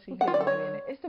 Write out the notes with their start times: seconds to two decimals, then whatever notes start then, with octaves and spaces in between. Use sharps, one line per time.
0.21 F#5
0.27 F4
0.34 D5
0.40 A4
0.47 C#5